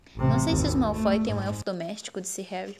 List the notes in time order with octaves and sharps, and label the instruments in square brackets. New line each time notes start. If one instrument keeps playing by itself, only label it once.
[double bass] A1 C3
G#1 D#2
A3
G#2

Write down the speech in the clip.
Não sei se os Malfoy têm um elfo doméstico, disse Harry.